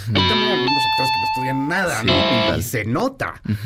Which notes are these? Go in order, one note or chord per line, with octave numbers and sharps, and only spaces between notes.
F#4 B5
A5
E4 C5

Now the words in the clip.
Hay también algunos actores que no estudian nada, Sí, ¿no? Y, y se nota.